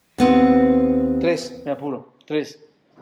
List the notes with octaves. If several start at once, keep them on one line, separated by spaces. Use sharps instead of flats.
D#2 B3 C4